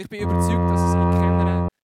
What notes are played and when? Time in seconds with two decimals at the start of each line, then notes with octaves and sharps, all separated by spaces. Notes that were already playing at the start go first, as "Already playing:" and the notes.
0.21 F2